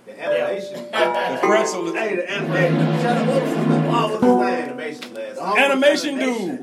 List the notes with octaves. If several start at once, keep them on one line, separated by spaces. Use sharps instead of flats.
D5
F4 B4 D#5 G#5 E6
E4 F#4 G4 A4 G5 C6
D#3 E3 A3 B3 C#4 F4
B3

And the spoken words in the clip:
The animation. the pretzel, Hey, the an- hey, shut up. What was his name? What I was was his doing name? animation last animation Animation.